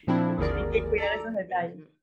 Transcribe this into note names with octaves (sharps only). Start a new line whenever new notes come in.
A#2 F3 C4 D4 E4
G#1 D#2 D3 G#4 A#4 D5
A4 D5 A#5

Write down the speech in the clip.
Yo, no sé por Hay qué. que cuidar esos detalles.